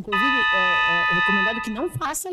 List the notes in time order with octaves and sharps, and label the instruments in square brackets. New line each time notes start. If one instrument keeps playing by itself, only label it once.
[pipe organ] A5 B5 D#6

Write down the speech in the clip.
inclusive, é, é, recomendado que não faça